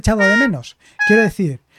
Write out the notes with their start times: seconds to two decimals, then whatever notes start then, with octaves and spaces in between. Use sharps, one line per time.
0.20 A#4
1.00 G#5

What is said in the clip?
echado de menos. Quiero decir,